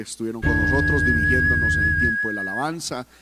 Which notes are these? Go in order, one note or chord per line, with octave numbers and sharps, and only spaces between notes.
F#1 D#2 D4 G#6